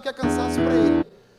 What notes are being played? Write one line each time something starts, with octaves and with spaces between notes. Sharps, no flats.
E2 D4
E3
E4
D4